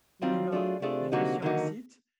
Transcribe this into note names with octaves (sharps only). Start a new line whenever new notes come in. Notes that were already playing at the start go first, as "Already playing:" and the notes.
D#3 F#3 G3 C4 F4
A3 D4 F4 G#4
C3 A3 D4 F4 G#4
D3 F#3 A#3 D#4 F#4
D3 D#3 F#3 A#3 D#4 F#4